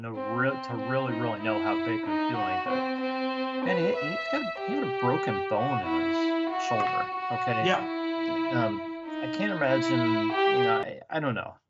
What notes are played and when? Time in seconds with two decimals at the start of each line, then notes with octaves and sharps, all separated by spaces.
0.15 C4
0.47 C4
0.78 C4
1.10 D#4
1.42 E4
2.06 D#4
2.37 F#4
2.69 C4
3.01 C4
3.65 B4
3.97 E5
4.59 G4
5.56 F#4
5.87 E4
6.50 F#4
7.14 F#4
7.78 E4
9.06 D#4
9.68 E4
10.32 G4